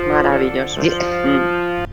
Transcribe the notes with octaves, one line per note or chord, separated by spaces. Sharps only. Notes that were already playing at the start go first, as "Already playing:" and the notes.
Already playing: F3
D3
F3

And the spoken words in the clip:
Maravillosos. Y- Mm.